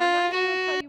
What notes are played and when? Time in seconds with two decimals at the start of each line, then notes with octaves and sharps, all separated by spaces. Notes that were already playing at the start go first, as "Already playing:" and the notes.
Already playing: F4
0.34 F#4